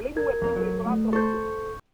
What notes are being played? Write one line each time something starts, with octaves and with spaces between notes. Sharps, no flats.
A#4 G#6
F2 A#3
F#3
A3
A4 C5 C#6 G6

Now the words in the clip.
le due mi prendo l'altra opzione.